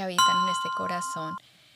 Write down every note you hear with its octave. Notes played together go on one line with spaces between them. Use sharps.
C6 F6